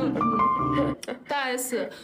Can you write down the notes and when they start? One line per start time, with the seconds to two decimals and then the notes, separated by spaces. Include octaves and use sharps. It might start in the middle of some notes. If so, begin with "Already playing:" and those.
Already playing: C2 C3 D#3
0.21 D6
0.33 D6
0.39 C6
0.59 D2 C3 D#3 D6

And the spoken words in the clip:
嗯，大 S